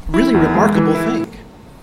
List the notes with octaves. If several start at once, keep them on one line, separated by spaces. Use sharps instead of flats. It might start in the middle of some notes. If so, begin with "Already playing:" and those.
E4
E2
G#3
E3
E4